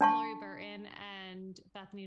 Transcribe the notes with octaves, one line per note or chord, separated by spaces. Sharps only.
D4 A5 C#6